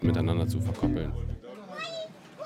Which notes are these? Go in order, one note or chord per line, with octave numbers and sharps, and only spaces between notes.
F#2 A2 B3
F1 B2 D4
D#1